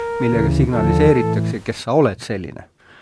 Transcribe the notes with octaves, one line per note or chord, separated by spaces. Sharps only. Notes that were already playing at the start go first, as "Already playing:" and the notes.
Already playing: A#4
D2 C#3 E3
D#2 D3 F3 A4
A2 E3